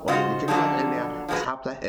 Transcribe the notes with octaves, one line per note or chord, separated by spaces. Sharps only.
C#3 F4 F#4 C5 D#5
D3 F3 F#3 A#3 D4 D#4
F3 F#3 G#3 F#4 B4